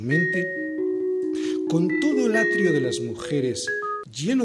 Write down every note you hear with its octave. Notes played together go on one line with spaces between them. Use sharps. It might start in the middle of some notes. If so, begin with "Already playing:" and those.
F#4 A#6
C#5
D#4
F#4
F#4
D#4
F#4
D#4
F4 B6
G#4
F4 A#6
G#4
F4
F4
B4
G#4
G#4 G#6
D#6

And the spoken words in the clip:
mente, con todo el atrio de las mujeres lleno